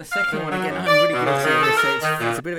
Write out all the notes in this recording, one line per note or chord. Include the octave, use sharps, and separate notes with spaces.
F5
D#3
F#3
F#2
D5
B2
C#3
D#3
A4
A#4
D#3
A#2